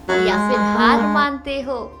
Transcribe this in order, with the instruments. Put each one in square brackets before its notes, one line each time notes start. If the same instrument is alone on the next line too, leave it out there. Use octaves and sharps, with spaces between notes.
[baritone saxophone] F#3
G#3
G#3
A#3
G#3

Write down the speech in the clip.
या फिर हार मानते हो?